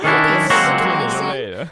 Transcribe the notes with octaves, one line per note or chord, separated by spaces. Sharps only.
D#3 C#4 D4 E4
F#3 G#3 A#3 C4 F#4